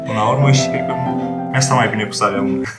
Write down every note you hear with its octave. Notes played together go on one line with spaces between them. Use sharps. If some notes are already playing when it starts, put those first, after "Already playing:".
Already playing: E3 A3 C4 E5
C5
D5
C3 F3 B3 D4 F5
E5
F5
A5
C3 F3 B3 D4 G5
F5
G5
F5
B2 G3 B3 D4 G5
C3 G3 C4